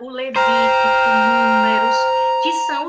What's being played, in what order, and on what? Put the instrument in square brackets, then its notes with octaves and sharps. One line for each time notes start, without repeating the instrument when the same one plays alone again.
[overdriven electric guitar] C5 [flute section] G5 F6 [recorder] A#5